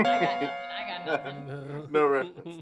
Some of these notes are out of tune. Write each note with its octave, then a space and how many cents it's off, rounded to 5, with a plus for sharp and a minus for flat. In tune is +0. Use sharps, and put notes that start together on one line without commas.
B3 +15 C#5 +0 F5 +0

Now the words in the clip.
got nothing. I got nothing. no reference.